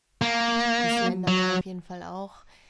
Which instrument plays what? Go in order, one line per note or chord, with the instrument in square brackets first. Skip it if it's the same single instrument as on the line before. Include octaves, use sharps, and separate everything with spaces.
[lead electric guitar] A#3
F#3